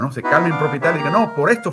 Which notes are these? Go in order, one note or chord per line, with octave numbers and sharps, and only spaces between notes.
B3 D#4 E4 F#4 B4
B3 D4 F5 D6
G#3 D#4 G4 B4 C#5 E5
A#3 G4 A#5
A#4
F5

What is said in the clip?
¿no? Se calme el propietario y diga, no, por esto